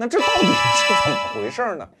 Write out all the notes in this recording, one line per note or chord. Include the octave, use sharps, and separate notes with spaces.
D5 G#5 B5 E6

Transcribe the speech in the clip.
那这到底是怎么回事呢？